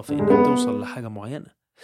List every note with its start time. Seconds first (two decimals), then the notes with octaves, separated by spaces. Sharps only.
0.08 D3
0.19 G#3
0.30 B3